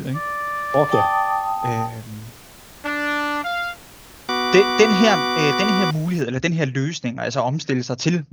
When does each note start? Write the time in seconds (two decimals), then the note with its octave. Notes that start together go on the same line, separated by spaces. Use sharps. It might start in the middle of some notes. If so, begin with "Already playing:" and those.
0.15 D5
0.91 G5 A5 D#6
2.85 D4
3.43 F5
4.29 B3 F#4 D6